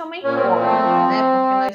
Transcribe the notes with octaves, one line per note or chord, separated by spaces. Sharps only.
A#2 C#4
C4
A#2
A3 C4
F3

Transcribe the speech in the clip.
é uma incógnita, né? Porque nós